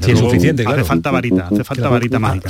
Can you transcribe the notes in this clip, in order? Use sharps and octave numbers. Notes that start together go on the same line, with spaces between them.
E2
F2
E2
F2
F#2
G#2
B2
C3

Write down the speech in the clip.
Sí, es suficiente, hace claro. falta varita, hace falta claro. varita mágica.